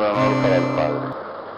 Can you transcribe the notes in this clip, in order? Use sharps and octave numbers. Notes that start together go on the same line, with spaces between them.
C3 D4